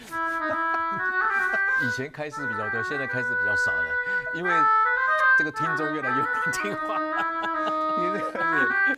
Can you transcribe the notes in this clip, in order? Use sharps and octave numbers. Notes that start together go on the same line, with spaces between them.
E4
E4
D#4
E4
F#4
F#4
A4
G4
F#4
G4
C5
B4
A4
B4
A4
G4
F#4
G4
B4
G4
A4
B4
C5
D#5
C5
A4
F#4
D#4
G4
A4
B4
A4
B4
F#4
D#4
D#4
D#4
E4
E4
E4
D#4
E4
F#4
F#4
G4